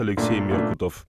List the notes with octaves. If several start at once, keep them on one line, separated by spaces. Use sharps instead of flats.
A#2 A3 D4
A#2 A3 D4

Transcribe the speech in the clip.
Алексей Меркутов.